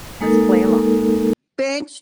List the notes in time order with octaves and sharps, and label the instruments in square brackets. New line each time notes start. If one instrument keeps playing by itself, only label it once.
[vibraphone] G#3 A#3 D#4 A4 A#4